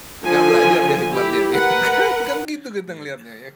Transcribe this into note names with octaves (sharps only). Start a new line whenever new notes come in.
D3 F3 G#5
E4 G4
A#4 B4 F#5